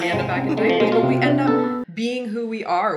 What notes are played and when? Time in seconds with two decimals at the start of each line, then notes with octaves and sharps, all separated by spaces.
0.02 F3
0.13 C2 G#3
0.35 C4
0.57 G#3 A3
0.69 F3
0.80 B2 G#3
0.92 F4
1.03 C3
1.25 D4
1.47 B3 A4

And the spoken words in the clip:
We end up back in diapers, but we end up being who we are.